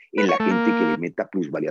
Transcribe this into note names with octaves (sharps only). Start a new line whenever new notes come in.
B4
C#5
A3
A#3